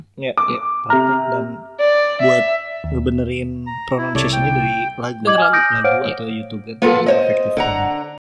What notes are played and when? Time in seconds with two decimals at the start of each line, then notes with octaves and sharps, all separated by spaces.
0.38 D6
0.90 C3 A#5 F6
1.80 D5
2.21 E5
2.84 D#2
3.67 A#5
3.98 E4
4.15 C2 A4 C#5 D5
4.33 G5
5.26 D#5 D6 G#6 F#7
5.38 G#5 F6
5.52 D6 D#6 G6 A#6 D7
5.84 C5 C#5 F5 F#5 F6 D7
6.82 A#3 B3 F4 G#4 A4
7.06 C5 C#5 D#5
7.57 D3 F#5 A#5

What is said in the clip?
praktek ya, ya praktek dan buat ngebenerin pronunciationnya dari lagu Denger lagu. lagu Iya. atau YouTube kan Mm-mm. itu efektif banget